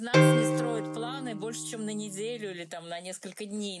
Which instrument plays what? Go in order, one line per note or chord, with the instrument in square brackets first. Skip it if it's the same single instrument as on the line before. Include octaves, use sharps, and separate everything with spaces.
[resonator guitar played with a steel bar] D#3 G4 C5